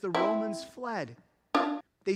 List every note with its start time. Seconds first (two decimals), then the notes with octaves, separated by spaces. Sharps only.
0.15 C4 E4
1.55 D4 F4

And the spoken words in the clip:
the Romans fled. They